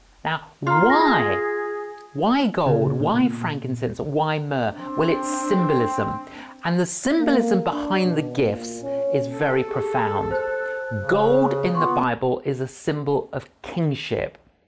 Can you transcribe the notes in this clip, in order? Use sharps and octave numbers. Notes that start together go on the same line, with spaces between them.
F4 A#5 C7
G#4 A#6
C#3
A#2
C4 D4
A#3
D4
B2
A#2
C#4
A4
G4 G#4
C5 F#6
C#3
B3 F4 C6 C#6